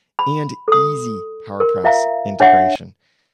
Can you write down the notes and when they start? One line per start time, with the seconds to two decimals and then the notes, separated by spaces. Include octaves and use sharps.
0.19 B5
0.68 A4 D#6
1.60 A#4 C6
1.84 F4 E5 F5 A#5
2.40 D4 C#5 E5 F#5 C6